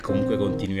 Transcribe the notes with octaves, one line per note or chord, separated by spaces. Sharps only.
A#1 C4
D#3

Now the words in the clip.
comunque continui